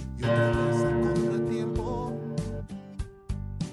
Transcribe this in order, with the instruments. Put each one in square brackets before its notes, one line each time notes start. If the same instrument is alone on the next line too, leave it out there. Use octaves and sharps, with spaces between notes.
[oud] A#2 D3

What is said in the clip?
y otra vez a contratiempo.